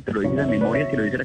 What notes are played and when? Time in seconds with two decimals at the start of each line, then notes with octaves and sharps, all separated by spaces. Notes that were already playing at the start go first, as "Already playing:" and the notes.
0.24 F#2 C#3 E3 B3 C#5
0.37 C#5 E5
0.48 C#5
0.61 B4 D5
0.74 C#5 E5